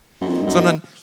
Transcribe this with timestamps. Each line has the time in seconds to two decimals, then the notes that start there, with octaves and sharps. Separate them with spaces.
0.21 F#2
0.27 F2 D3 G3 A#3 D#4
0.41 G2
0.46 F#2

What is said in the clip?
sondern